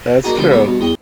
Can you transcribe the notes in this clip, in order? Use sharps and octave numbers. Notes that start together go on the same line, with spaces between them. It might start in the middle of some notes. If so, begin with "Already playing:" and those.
A#3 D4 D#4 F#4 G#4
B2 D3 F3 D4 G4 A4
A#1 C#3 B3 E5 B5
G2 B2
E2 D#5 G5